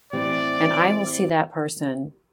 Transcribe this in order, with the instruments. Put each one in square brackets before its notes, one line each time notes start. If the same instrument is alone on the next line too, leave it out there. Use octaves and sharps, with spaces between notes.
[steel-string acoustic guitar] A2 E3 C4 G4 [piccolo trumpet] D5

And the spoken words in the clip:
And I will see that person